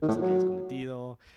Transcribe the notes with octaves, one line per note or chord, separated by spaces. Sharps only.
D#3
A2
A#2
F#3